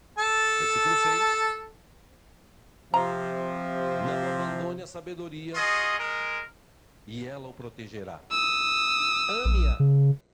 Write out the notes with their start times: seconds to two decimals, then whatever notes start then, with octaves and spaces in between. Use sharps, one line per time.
0.18 A4 A5
2.94 C3 F3 A#5
5.55 F4 F#4 G#4 D#5
5.99 G#3 A#4
8.31 D#6 E6
9.45 A#1
9.80 C#3